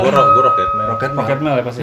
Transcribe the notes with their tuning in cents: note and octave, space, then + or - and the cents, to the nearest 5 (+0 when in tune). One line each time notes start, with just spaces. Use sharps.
C#5 +25 D#6 +30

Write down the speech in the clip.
gue gue rocket mail. Rocket Mail. Rocket Mail ya pasti.